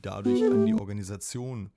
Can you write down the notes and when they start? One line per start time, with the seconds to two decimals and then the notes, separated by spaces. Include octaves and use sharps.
0.25 B3 F#4
0.40 A4
0.48 G4
0.55 A3